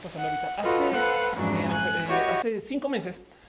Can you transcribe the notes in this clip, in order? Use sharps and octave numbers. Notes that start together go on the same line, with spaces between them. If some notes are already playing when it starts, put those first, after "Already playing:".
F#5
F4 F#4 A4 B4 D#5
A4 B4 C5 F5 F#5
F2 G#2 C#3 E3 F#3 D4
G#5 F#6
E4 F#4 G4 C#5 D#5